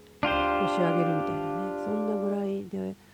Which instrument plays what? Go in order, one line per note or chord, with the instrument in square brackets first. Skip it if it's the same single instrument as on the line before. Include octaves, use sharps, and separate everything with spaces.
[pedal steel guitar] D4 F4 G4 C5